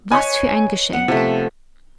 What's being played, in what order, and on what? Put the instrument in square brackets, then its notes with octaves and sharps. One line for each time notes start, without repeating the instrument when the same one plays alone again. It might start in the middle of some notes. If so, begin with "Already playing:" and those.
[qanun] B4 C#5 D#5 [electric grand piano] G#5
[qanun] B3 F#5
[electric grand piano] C3 [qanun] F3 A3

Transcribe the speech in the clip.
Was für ein Geschenk.